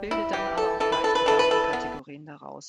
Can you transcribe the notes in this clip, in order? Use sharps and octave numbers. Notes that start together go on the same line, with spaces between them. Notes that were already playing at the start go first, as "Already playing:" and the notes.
Already playing: G3
E4
E3 G4
A4
E3 A4
B4
A4
B4
E3 A4
B4
A4
B3